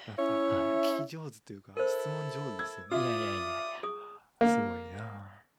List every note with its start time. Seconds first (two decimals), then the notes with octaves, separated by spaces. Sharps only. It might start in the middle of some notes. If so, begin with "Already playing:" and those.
0.18 C#4 E4 C#5 E5
1.77 E4 A4 A#4 C5
2.59 E6 G#6
2.91 F4 D5 E5 D#6
3.83 G#4 D#6
4.41 A#3